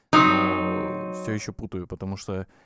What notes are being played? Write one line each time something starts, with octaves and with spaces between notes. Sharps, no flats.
F#3 C4 D#4